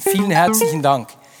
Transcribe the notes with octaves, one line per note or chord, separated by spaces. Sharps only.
G4
G#3
G#5
A3
A#4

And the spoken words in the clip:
Vielen herzlichen Dank.